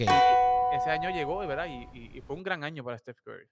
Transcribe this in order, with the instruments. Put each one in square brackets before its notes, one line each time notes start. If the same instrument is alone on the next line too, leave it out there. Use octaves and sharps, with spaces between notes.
[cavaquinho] F#4 B4